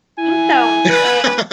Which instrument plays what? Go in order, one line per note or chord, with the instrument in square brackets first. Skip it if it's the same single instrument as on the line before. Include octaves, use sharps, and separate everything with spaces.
[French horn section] E4 [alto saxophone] G#5
[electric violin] B4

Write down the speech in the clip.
Então,